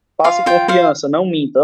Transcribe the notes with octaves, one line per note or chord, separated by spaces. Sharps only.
F4 F5
F4 G5
C5 F5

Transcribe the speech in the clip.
passe confiança, não minta.